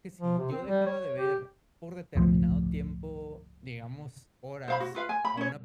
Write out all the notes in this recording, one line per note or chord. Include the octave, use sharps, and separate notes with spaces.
F3
C3
C4
G3
C#5
G4
G1 C#2 A2 F3
C5 F5 B5
F#4
F4 B4 F5
G#5
B5
C#4 C#5